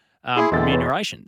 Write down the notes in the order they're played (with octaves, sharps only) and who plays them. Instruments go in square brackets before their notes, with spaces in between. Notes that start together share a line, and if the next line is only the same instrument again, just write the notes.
[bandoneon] E4 G#4 [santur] C5
[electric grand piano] E2 A6 [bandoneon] D3 [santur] G#3 E5 G5
[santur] B4 C#5